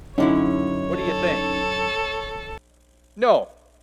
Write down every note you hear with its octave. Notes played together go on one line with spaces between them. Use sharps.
F#2 D3 C#4 D#4 E4 C#5
A4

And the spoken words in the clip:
What do you think? No.